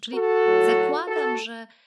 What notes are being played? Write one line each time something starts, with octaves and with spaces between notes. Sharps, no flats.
F#4 A4
A2 F#3
F#4 A4